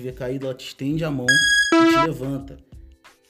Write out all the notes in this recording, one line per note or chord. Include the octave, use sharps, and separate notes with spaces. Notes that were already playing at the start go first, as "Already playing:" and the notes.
G#6
E4